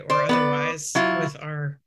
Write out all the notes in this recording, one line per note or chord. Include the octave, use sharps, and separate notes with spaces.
C5 D5
B3 B4 D5
F#3 E4 F4